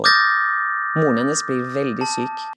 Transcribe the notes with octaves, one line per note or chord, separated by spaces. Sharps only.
D6 D#6 F6 G6 A6 A#6
A5